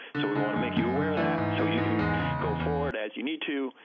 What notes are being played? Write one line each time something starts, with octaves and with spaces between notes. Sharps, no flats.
D3
D3 G#3
F#2
F#2
D3
E3 A3
G#2
E3
G#2
E2 G#3
C#3
E2
E2